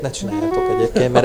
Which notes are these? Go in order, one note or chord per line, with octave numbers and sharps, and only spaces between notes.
G3
D#4
E4
F#4